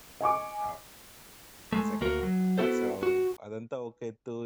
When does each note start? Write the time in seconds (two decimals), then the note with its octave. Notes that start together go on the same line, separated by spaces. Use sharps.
0.21 D#5 G#5 C#6 D6
1.73 G#3 A3
2.01 D2 A#3 F#4 A#4
2.23 F#3
2.58 B3 E4 F#4 A4 C5
3.03 F#4